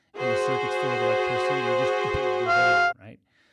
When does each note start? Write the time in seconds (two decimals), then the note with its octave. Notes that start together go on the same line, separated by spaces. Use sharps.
0.17 F#4 G#4 C5
2.48 F5